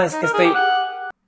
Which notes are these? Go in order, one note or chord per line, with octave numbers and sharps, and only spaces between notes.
D#4
A#4
G#4
G4
F#5